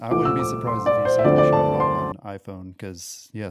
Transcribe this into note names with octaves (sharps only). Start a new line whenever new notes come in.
C2 A#2 F3 A3 D6
E6
D6
C6
D5
C5
E5
D2 D3 F3 A3 C4 D5
D5
A5
C6